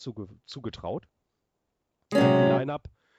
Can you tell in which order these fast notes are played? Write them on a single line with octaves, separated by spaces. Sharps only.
G#3 C#4 F#3 C3